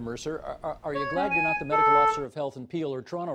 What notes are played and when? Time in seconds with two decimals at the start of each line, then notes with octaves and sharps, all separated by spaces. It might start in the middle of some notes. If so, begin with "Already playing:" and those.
0.95 C#5
1.16 C#4
1.30 G#5
1.72 A4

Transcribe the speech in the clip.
Mercer. Are, are you glad you're not the medical officer of health in Peel or Toronto